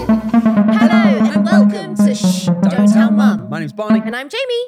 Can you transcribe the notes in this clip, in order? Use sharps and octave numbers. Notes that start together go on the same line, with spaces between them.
A3
A#3
A3
G#3
A3
A#3
A3
G#3
A3
G#3
G#3
G#3
F#3
F3
G3
G#3
A3
G#3
A3